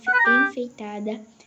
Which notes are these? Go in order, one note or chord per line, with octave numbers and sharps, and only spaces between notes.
F#5
B4
A#5
G4